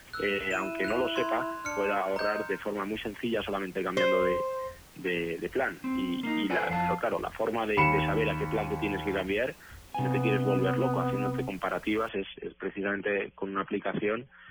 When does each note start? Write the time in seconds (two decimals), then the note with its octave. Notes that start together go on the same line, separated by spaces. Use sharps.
0.13 E6 F#6
0.51 E4 D#7 E7
0.84 F#6 F7
1.16 C6 G#6
1.65 D4 F6 C#7
2.16 D#5 A#5 G6
3.97 C5
5.84 C4
6.23 A#3 D#4
6.50 A4 B4 C5 D5 F#5 G#5
6.69 F2 F5 A5
7.77 D#2 B5 C#7 E7
9.94 C3 B3 G#5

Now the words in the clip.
eh, aunque no lo sepa, pueda ahorrar de forma muy sencilla solamente cambiando de, de, de plan. Y, y la, pero claro, la forma de, de saber a qué plan te tienes que cambiar si no te quieres volver loco haciéndote comparativas es, es precisamente con una aplicación